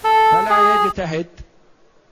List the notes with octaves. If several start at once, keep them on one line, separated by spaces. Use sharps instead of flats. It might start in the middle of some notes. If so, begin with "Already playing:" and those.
A4
G#4